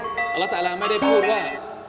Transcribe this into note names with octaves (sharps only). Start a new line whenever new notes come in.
C#6
F5 B6
C#6 D6 E6 F7
C#4 D5 G#5 A#5
F#5 A#6 D#7 E7
B6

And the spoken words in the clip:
อัลลอฮฺตาลาไม่ได้พูดว่า